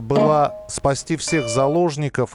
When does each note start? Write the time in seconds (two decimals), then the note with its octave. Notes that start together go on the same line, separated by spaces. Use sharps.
0.16 E2 A#3 D#5 G#5 C6
1.28 D5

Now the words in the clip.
была спасти всех заложников,